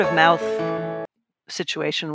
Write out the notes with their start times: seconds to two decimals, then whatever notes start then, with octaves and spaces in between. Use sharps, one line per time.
0.03 A3 A4 C#5
0.21 C#4
0.41 A3
0.59 E3
0.78 E3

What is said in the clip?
of mouth situation